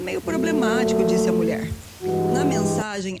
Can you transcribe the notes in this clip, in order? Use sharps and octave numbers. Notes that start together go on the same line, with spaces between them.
A#2 F#3 A3
G2 E3 G#3 F#4
G4